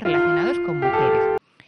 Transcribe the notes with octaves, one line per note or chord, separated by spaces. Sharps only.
F4
G4
A4